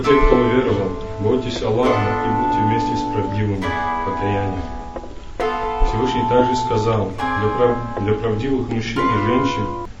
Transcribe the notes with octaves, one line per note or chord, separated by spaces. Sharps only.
D4 A4 C5 E5
B3 D4 F4 A4
B3 E4 G#4 D5
B3 F4 A4
C4 G#4 D5 G#5
F4 B4 D5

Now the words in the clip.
те, кто уверовал, бойтесь Аллаха и будьте вместе с правдивыми, покаянием». Всевышний также сказал, для, прав... для правдивых мужчин и женщин